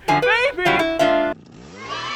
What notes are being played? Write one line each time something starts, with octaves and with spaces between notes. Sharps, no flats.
F#2 D3 F3 G#5
B4
B2 D3 F#3 G3 F4
E4
G#3 A#3 D4 F4 E5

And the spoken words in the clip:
maybe